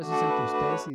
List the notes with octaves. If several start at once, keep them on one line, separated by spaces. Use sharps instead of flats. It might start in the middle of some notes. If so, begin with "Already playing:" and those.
Already playing: A3 D4 F#4
A4
B4
B4
C#5